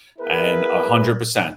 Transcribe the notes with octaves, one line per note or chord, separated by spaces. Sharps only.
B3 E4 G#4 A#4 B4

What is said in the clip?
and a hundred percent